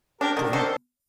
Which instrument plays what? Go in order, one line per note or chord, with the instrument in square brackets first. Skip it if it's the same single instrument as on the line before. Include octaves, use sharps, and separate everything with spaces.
[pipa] D4 [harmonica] G4 A#4
[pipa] D#3
[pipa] D#3 [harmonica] A4 C5